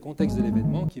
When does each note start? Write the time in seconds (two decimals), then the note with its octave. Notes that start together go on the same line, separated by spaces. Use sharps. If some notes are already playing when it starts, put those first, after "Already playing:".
0.20 G3
0.27 G#1 G#3
0.39 G#3
0.52 G#1 A3
0.64 D#3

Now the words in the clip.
contexte de l'événement qui